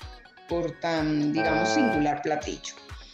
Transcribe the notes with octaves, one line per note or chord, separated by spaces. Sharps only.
A2 G5